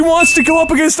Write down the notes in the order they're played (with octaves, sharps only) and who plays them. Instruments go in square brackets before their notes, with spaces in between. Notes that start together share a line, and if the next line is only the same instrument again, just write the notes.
[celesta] E7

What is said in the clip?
wants to go up against